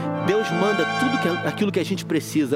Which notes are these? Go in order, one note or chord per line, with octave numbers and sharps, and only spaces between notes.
C#5 F5 G5